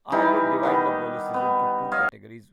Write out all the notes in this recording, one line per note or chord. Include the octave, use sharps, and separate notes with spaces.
E3 G3 D#4 G4
D#3 B3 D#5
B3
C#5 D#5 F5